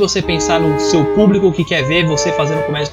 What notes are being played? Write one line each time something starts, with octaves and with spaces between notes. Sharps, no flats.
D#4 G#4
C5
A4 D5